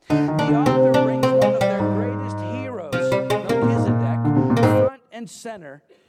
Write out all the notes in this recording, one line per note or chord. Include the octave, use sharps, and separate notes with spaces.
D3 D#4
D#3
D4
D3
C3 C4
D4
C4
G#3
G3
G#2
C3 F3
G3
G#3
C3 A#3
A#2
G#2
A#2
D3
C3
A#2
A#3
G#2 C4